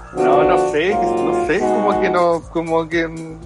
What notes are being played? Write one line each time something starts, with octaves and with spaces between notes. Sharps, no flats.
D3 F3 B3 D4 F#4
G#2 F#3 A#3 F4
B2 G#3 D#4 F#4